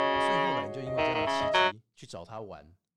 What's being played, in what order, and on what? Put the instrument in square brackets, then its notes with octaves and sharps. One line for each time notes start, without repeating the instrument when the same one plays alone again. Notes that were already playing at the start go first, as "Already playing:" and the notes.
Already playing: [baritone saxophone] C#3 [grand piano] F#4 G#4 C#5 D#5
[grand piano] D#5
D#5
[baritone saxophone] D#3 [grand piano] E5
[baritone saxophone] D#3 [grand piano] E5
[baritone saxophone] C#3
[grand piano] D#5
[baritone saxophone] F#3